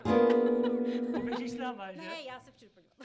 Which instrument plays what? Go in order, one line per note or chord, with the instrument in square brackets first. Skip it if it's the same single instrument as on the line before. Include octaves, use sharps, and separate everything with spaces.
[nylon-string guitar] A#3 B3 C#4 D4 F4 G#4